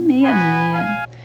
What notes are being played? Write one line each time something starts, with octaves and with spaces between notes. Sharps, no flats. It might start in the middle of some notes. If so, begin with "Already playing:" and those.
B3 F#4 G#5 B5
F5 G#5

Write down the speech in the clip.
66,